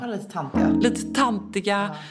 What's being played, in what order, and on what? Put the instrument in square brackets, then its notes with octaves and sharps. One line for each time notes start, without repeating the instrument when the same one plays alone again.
[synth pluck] E2 F3 A3 C#4 D#4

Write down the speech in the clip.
Ja, lite tantiga. Lite tantiga,